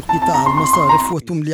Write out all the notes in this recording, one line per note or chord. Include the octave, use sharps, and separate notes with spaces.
A5
A5
A#5
C6
C6
C6
A#5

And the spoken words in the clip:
قطاع المصارف وتملي